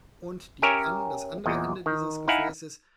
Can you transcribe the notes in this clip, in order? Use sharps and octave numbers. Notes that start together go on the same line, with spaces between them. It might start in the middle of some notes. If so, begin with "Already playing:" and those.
C#4 G4 A#4 C#5 E5 G#5
E2 A#2 D#5
D#3
D#4 E4 F5 F#5 G#5